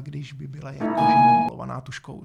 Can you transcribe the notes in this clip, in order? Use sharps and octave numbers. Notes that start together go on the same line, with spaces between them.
A3 D#4 E4
D#3 A#3 G#5